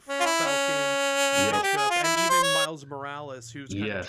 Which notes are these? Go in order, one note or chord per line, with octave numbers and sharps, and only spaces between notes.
C#4
F4
E4
C#4
G#4
G4
G#4
F4
E4
E4
C5
C#5